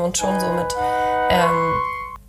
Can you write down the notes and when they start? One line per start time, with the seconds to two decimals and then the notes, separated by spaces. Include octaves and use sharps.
0.20 D#4 B4 G#5
0.75 D#4 F#5
1.42 C6 C#6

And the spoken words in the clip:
uns schon so mit ähm,